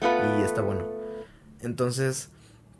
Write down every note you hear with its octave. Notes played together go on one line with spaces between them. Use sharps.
A3 B3 F4 B4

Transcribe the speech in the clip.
y está bueno. Entonces,